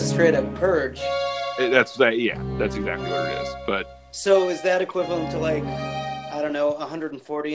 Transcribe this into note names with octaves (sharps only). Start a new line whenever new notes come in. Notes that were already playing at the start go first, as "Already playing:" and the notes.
Already playing: D#2 C#3 G#3 D#4
C#5 F5
C2 C3 G3
C#5 F5
D#5 G5
C#2 C#3 G3 A#3 C#4 F5 G#5
D#5 G5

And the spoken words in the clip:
a straight up purge. It- That's that. Yeah, that's exactly what it is. But So is that equivalent to like I don't know 140